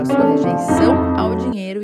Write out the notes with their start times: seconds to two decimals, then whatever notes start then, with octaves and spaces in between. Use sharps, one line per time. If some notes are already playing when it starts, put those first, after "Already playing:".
Already playing: C3
0.09 C#4
0.19 A3 D4
0.44 F3
0.68 F2 D#4
0.77 E4
0.85 D#4
0.93 F2
1.17 F#3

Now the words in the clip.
a sua rejeição ao dinheiro